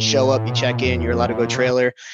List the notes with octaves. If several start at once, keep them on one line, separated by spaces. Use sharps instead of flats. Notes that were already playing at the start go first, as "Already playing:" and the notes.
Already playing: A2
B2
A#2
B2
A#2
F2
E2
F2
A2
A#2
C3